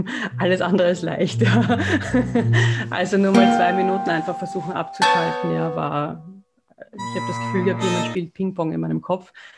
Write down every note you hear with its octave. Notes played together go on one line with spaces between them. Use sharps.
B2
A3
A#2
G2
B1
A#2
A#3 F4 G4 G5
B3 C#5 A5 G6
A#2 B5
D#4 A4 D#5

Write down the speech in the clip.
alles andere ist leicht. Also nur mal zwei Minuten einfach versuchen abzuschalten, ja, war, ich habe das Gefühl gehabt, jemand spielt Ping-Pong in meinem Kopf.